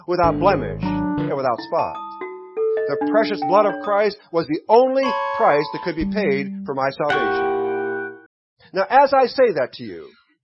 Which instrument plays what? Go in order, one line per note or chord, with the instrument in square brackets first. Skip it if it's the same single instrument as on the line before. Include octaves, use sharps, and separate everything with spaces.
[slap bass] G#1 [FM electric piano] D4 A4
[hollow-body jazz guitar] G#4 [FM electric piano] C#5
[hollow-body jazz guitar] F#3 A#5 [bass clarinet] D4
[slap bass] D3 F3 [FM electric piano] A#4 B4
[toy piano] E4
A5
D#6
F#4
A4
D#5
D4
G5
C#5
D#6
[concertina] C#5 [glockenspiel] A5 B5 C6
[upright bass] G3
[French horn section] A#2 E4 G4 [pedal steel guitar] F#5 G5 C#6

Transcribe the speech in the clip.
without blemish and without spot. The precious blood of Christ was the only price that could be paid for my salvation. Now, as I say that to you,